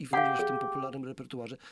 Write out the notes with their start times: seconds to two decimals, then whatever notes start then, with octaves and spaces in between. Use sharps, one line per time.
0.13 G4 F5 F#5
0.39 G#4